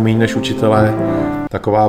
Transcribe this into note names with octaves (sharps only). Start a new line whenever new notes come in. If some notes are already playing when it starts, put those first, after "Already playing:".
Already playing: A4
A3 C4
C3
A3 C4
A2
G4
E3 G3 C4 E4
D4
D3 D4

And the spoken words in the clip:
méně než učitelé. Taková